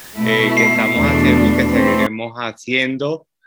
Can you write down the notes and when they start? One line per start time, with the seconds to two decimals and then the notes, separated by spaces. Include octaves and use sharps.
0.15 B2 A3 E4
0.93 E2 B2 A3 D4
1.70 E3 A3 C4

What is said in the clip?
eh, que estamos haciendo y que seguiremos haciendo